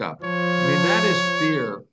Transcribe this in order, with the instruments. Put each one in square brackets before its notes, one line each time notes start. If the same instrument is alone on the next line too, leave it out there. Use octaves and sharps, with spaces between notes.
[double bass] F3 [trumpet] C#5